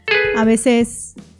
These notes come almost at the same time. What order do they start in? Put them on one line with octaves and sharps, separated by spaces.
A4 G#4 B4